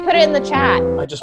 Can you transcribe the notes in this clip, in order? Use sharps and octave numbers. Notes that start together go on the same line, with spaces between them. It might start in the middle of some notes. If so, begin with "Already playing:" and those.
Already playing: F4
C3 G3
D3
F3
F2 E3